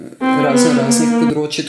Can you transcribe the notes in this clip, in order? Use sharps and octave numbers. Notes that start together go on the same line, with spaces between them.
C4
B3
A#3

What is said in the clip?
razno raznih področji.